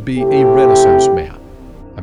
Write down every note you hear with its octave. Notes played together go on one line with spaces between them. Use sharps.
C3 A3 C4 E4 G4